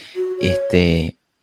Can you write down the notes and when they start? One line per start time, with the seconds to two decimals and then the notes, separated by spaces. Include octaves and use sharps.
0.16 F#4
0.38 C#5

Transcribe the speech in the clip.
Este,